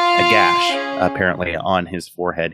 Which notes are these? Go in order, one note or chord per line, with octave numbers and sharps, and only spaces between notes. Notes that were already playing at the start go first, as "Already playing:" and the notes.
Already playing: F4 F5
C#4 G#4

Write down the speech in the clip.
a gash apparently on his forehead.